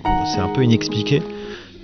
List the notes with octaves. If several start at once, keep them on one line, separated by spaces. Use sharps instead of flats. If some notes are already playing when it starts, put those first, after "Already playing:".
D#3 F#5 A#5
G#3
D#3
G#3
G#3